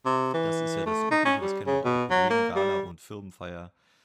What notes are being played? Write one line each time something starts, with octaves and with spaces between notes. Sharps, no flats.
C3
E3
A3
D#4
C#4
G3
C#3
B2
F#3
A#3
G3